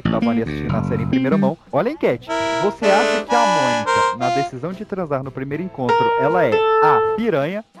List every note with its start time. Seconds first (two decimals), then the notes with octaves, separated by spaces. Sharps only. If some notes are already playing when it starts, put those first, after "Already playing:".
0.05 A1
0.22 A#3
0.46 D2
0.69 F#1
1.13 C4
1.32 G3
2.29 E4 A#4
2.83 G#3 A3 D4
3.30 D4 G#5 B5
3.86 A#4 C5
4.21 F4
5.89 A#4
6.52 A4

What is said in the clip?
que estavam ali assistindo a série em primeira mão. Olha a enquete. Você acha que a Mônica, na decisão de transar no primeiro encontro, ela é A. Piranha,